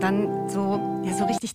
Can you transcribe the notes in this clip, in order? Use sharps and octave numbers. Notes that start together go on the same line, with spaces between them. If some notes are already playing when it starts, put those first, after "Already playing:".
Already playing: C3 E3 G3 G4
A4
C3 E3 G3 G5
C3 E3 G3 G5
G5
E3 G3 F5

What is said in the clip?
dann so, ja, so richtig